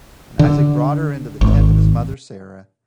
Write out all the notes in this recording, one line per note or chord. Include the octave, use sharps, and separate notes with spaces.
D3
G#1